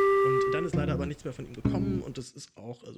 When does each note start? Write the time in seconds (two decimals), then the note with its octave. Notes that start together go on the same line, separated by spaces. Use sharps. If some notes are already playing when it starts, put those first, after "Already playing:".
Already playing: G4
0.73 D#2 C#3 F3
1.65 C2 A#2 G#3 C#4